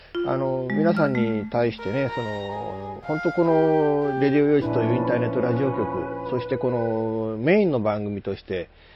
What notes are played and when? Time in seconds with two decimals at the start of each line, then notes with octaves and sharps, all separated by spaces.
0.15 F4
0.70 G#3
0.97 F6
1.15 A3
1.79 A#4
2.10 A#5
2.52 G#4
3.05 F5
3.49 G4
4.02 G4
4.61 A#2 F3 C#4 D4 E4 B4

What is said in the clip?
あの、皆さんに対してね、その、本当この、レディオ用紙というインターネットラジオ局、そしてこのメインの番組として、